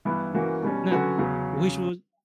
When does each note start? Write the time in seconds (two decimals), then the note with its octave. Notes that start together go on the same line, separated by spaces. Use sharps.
0.05 G2 E3 B3 E4
0.34 E3 A#3 C#4 F#4
0.62 B2 G3 C#4
0.90 D3 F#3 C#4 F#4 B4
1.18 E2 C#3 F#3 C#4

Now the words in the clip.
好，那我会说，